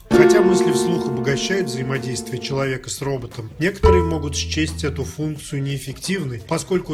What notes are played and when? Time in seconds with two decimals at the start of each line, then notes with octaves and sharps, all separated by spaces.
0.11 A3 A#3 F4 F#4
3.83 E2 A4 B5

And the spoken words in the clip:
Хотя мысли вслух обогащают взаимодействие человека с роботом, некоторые могут счесть эту функцию неэффективной, поскольку